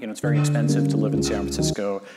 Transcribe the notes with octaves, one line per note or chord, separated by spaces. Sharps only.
D3
G3 A#3 C#4
C#2
D#3 F#3